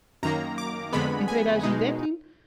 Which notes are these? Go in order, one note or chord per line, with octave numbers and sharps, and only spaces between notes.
F#2 D#3 A#3 A#5
D6
F2 D3 G#3 B3 B5
G#5
B2 G#3 D#4